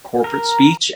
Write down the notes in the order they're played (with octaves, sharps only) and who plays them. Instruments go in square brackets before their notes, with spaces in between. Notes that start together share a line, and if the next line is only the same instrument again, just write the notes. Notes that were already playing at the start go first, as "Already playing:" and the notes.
[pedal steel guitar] A#4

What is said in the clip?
corporate speech